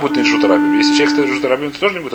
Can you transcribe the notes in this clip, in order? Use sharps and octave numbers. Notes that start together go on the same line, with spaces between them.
D4